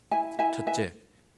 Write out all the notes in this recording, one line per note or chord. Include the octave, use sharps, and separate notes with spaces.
E4 E5 G#5
E4 E5 G#5
B4 E5 G#5